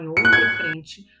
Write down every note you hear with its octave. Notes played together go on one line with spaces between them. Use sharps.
C#7
F#6
G#6